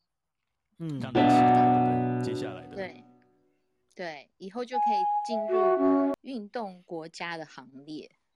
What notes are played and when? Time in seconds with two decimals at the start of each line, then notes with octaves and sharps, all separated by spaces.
1.15 B2 F#3 D4 E5
4.74 G#5
5.30 E5
5.50 F#4
5.78 C#4